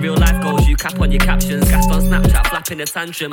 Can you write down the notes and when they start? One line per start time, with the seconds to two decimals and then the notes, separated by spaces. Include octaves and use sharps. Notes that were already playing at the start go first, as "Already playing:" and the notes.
Already playing: C3 F#3
0.47 A5
0.89 C3 F#3
1.75 A5